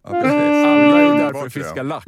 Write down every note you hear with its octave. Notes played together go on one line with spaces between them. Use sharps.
F4
C4
D4